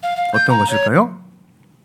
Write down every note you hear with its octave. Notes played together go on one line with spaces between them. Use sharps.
F5
F5
G6
A#5
C#5